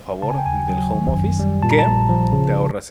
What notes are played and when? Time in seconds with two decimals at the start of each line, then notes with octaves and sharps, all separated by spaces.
0.22 C#3 A5
0.30 G#5
0.38 G5
0.46 D#2 G#5
0.69 F#3
0.93 D#3
1.16 F#2
1.40 G3
1.63 A#2 A5
1.71 A#5
1.79 A5
1.86 A#1
2.09 F3
2.32 C#3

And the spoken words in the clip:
favor del home office que te ahorras